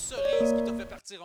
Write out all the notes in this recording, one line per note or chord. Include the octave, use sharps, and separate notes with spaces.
C#5
D5
A#4
A#3